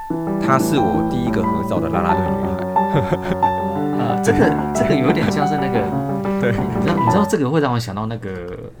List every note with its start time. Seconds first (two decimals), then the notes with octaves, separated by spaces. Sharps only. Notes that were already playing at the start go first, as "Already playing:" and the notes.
Already playing: A5
0.10 E3
0.27 G3
0.44 A2
0.60 E3
0.77 A2 G5
0.94 E3
1.10 G3
1.26 A2
1.43 G3 B5
1.59 A2
1.76 E3
1.93 G3
2.09 F#2 A5
2.26 G3
2.43 F#2
2.60 F#2
2.76 G3 A5
2.93 F#2
3.10 F#2
3.25 F#2
3.42 F#2 A5
3.60 G3
3.75 D3
3.93 G3
4.09 G3 F#5
4.26 D3
4.42 D2
4.59 D2
4.75 G3 E5
4.92 D3
5.08 D2
5.26 G3
5.42 G3 F#5
5.58 G3
5.75 D2
5.92 C#3
6.09 G3
6.25 G3
6.42 G3
6.58 D2
6.75 G3
6.92 E3
6.97 B5
7.07 F#2 A5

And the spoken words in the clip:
她是我第一个合照的啦啦队女孩。呃， 这个 这个有点像是那个，对，你知道你知道这个会让我想到那个